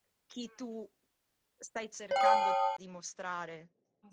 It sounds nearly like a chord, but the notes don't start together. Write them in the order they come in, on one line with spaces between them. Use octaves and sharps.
C#5 G5 D#6 A5